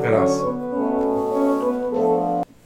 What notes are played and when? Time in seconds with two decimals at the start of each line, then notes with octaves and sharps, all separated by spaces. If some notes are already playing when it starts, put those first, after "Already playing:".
Already playing: D3 F#3
0.12 C#4 C#5
0.43 B3 B4
0.72 B2 A3 C#4
1.32 C#4 C#5
1.62 B3 B4
1.92 F3 A3 B3 D4 A4